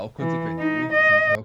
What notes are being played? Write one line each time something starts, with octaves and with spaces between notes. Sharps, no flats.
E3
D#4
D#5